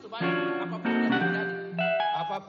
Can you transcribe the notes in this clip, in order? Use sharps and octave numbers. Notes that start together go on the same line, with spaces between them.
F3 C#4 D4 F4 F#4 C#5
A#3 C4 D#4 F#4 A4
C2 C#4 D4 G4 F#5
F3 G4
E5 F#5
G#5